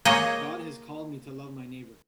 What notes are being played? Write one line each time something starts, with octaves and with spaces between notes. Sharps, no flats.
A#3 G#4 C#5 D#5